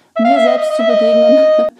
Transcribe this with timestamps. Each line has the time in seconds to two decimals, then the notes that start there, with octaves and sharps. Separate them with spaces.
0.16 E5
0.24 F5
0.36 E5
0.47 D#5
0.58 D#5
0.70 D#5
0.80 E5
0.90 D#5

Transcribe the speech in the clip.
mir selbst zu begegnen